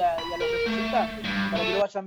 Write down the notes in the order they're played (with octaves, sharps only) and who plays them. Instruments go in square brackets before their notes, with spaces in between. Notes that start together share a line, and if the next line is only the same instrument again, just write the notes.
[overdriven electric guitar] B5
A#4
A3
G2
A3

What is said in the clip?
a, y a los representantes para que lo vayan